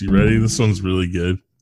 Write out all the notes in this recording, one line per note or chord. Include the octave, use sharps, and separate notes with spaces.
G3
D3
D#4
E4